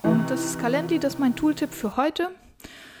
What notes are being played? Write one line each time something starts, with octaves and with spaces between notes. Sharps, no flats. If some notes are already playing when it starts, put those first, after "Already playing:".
C3 D#3 E3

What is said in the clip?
Und das ist Calendly, das ist mein Tooltip für heute.